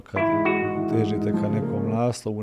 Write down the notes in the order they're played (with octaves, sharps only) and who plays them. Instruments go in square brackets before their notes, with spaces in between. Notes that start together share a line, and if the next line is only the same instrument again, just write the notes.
[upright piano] E3 [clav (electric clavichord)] E4
[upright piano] G#2
[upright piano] G#3 [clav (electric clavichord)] F#4
[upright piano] G#2
E3
G#2
G#3
G#2
F3
C#3
A#3
C#4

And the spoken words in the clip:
kad težite ka nekom naslovu,